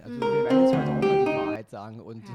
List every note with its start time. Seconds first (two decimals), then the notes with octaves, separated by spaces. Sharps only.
0.22 A#4
0.50 C4
0.73 D2
1.02 G4
1.26 D#4